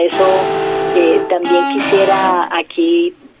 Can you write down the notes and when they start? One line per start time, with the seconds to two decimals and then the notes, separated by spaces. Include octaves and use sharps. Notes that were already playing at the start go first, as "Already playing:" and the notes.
0.12 E4 G4 A4
1.45 C#4
1.80 C4 E4 D5 D#5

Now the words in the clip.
eso eh, también quisiera aquí